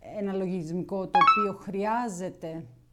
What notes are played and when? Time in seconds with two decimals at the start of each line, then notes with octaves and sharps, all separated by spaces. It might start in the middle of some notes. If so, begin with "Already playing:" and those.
1.15 G#5
1.21 C#6
1.27 E6